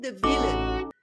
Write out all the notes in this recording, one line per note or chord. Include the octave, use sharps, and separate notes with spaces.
A1 C#4 D#4 F#4 A4 D6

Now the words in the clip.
the villain